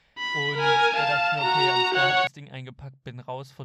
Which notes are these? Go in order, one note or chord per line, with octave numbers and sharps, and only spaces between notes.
B5
A#4 G#5
F5 A5
F#4 A#5
C#5 F#5